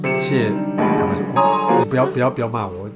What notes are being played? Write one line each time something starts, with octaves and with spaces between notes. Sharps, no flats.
C3 C#7 E7
D#4
A1 D#2 G#2 D#3 G3 B5
C#3
C#5 G#5 A#5 C6 D#6
F3 A#3 F#4 G#4